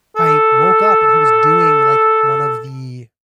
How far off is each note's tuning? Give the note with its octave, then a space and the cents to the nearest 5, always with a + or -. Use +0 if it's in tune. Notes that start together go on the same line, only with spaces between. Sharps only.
A4 +0